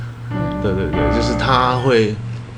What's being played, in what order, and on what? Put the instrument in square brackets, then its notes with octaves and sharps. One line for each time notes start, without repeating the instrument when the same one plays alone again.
[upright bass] C#2 [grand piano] D4
[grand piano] D1 D4 [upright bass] B1 F3
[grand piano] D#2 D6